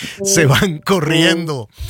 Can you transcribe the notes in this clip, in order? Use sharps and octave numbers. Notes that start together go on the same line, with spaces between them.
G3
E3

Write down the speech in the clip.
se van corriendo.